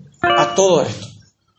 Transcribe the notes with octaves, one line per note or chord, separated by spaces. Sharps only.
F4 C5 D5